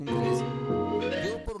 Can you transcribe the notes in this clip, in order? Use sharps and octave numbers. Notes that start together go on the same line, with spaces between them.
C#2 B2 A#3 F4
F#4
G#4
F#2 F3 A#3 D#4
B4
C#5
D#5